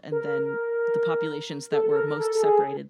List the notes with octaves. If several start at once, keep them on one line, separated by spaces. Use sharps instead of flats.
A#4
A4
A4
A#4
A4
A4
G#4